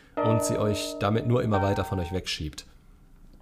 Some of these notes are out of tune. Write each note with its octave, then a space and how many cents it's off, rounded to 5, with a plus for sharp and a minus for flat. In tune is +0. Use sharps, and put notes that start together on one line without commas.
D4 +5 A#4 +0 D#5 +40
A#4 -25 G5 -20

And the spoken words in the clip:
und sie euch damit nur immer weiter von euch wegschiebt.